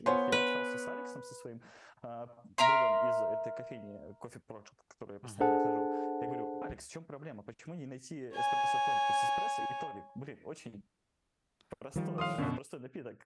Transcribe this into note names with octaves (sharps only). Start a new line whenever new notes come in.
B3 F4 C5 C#5 G#5
B4
A#4 E5 A#5 C6
D4 G#4 A4 C5 F#5 A5
C#5 G#5
D#3 F3 G3
F5 C6 D#6
F#2 B2 D3